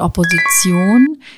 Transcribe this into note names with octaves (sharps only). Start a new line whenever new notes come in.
G#6
D7
B6
C#6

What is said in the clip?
Opposition,